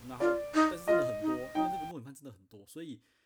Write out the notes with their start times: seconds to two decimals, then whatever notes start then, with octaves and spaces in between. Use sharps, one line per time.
0.20 F4 D5
0.54 D#4
0.88 F4 D#5
1.22 D#4
1.55 D#4 G5